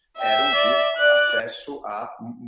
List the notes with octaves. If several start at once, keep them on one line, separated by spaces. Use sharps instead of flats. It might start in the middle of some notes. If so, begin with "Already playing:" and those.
E5 G5
D5
D5 F#6